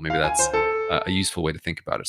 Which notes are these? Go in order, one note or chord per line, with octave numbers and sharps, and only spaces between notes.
F5
G#5
C5
A4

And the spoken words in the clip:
Maybe that's a, a useful way to think about it.